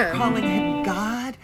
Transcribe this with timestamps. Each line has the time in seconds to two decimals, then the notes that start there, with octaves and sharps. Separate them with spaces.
0.13 C3
0.20 B3
0.28 E3
0.35 B3
0.43 D4